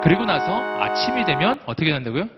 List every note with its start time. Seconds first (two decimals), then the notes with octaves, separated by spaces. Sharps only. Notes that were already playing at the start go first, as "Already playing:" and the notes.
Already playing: G#3 D#4 F#4
0.14 F#5